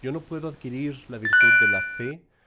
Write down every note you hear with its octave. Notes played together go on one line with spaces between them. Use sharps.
A6
F#6
D7